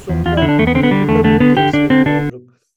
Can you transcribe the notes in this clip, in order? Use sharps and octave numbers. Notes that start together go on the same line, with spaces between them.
E2
E2 F4
E4
D3
D4
E2 A3
B3
D3 C4
B3
D3 G3
E2 A3
D3 A3
D3 B3
D3 G4
D3 D4
D3 C4
D3 D4